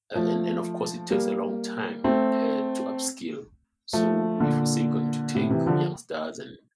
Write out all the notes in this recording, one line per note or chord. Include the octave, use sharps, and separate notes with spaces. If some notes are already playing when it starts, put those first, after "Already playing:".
F3 A3
G3 A#3
A3 C4
F3 A3
A#2 D3
A2 C3
C3 E3
D3 F3